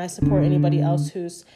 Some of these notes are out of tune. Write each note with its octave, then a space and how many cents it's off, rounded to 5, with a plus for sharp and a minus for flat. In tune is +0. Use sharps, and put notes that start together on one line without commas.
D3 +0 C#4 +0